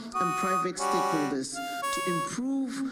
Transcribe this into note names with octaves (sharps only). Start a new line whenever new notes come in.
F#4 D#6
G3 C#4 F#4
F5
C#5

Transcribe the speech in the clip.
and private stakeholders to improve